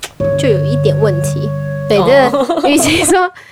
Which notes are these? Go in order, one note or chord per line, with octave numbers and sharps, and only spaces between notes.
G2 D3 C#5